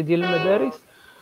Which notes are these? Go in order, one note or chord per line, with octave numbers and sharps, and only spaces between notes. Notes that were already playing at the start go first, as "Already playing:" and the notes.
F#2 F#4
G#2
D#3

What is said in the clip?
ديال المدارس.